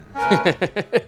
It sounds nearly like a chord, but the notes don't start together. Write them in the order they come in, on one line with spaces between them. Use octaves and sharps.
C#4 A#4 B4 A3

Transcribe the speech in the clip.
¿no?